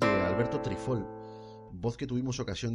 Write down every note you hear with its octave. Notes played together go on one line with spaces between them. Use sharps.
A2 C4 D5